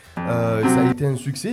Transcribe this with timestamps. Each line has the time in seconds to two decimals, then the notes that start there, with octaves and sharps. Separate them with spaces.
0.17 F2
0.63 C3 F#3 C4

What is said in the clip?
Euh, ça a été un succès.